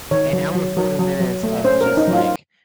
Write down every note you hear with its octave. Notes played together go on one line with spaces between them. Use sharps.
D#3 C#5
F#3
F#3
F#3
F#3
F#3
A3
C#4 C5
A#4
C#4
D#4
F#3
F4